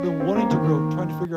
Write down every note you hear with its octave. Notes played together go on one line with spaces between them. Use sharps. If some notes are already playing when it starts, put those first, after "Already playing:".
Already playing: C#4
C4
A#3
D#3